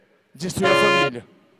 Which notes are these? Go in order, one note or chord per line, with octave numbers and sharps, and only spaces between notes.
C#3 F4 D5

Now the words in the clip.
destruir a família,